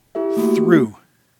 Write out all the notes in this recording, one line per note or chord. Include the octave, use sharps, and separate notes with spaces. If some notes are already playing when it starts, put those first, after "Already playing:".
E4 G4 A4 E5
A3 A#3 F#4 G4